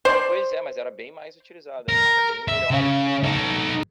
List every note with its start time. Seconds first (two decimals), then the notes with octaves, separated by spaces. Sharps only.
0.05 C5 D5
1.88 A#4
2.48 E5
2.71 C#3
3.24 D#4 A4